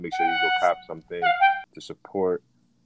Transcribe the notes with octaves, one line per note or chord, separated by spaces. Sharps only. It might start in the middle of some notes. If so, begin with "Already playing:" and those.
F#5
G5
F#5
F#5
F5
G5